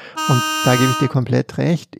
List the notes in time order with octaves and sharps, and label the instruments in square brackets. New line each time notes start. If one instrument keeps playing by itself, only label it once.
[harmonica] D#4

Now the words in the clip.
Und da gebe ich dir komplett recht.